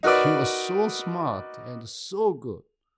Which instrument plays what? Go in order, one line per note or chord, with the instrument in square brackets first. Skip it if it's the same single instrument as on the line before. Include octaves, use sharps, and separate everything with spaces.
[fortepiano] D#4 F#4 A#4 B4 D5